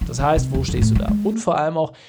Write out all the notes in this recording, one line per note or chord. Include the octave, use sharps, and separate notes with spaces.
E3
D3
C3
E2
F2
G#2
A2
G#3
G#3